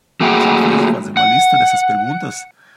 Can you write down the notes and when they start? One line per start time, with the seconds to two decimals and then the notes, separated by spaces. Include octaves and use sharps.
0.21 A3 A#3 F#4 G#4 G5
1.17 F#5